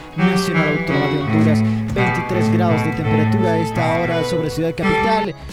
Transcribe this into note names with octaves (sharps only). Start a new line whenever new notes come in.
F#3 G4
E3
C#3 F#4
A2
B2 G4
A2 A4
B2
A2 A4
A4
B2
B4
G3 A4